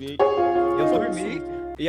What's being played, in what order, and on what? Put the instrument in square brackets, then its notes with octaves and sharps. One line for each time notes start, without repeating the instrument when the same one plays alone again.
[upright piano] G#4 C#5
F4
F4
D#4
F4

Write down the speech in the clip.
Criei... Eu Foi um dormi surto. e